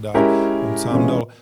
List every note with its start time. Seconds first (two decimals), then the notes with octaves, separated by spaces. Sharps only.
0.14 G#3 C#4 E4 G4 A#4
0.91 C3 E3 G#3 C#4 F4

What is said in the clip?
dál. On sám dal